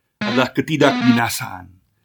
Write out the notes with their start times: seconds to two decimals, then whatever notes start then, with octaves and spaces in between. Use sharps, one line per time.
0.22 G#3
0.32 B3
0.82 D4
0.91 B3
1.02 A#3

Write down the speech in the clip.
adalah ketidakbinasaan